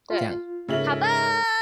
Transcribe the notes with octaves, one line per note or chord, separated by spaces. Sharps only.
F4
G#2 C#3 A4 A#4 C#5 E5 F#7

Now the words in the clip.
对，这样好的，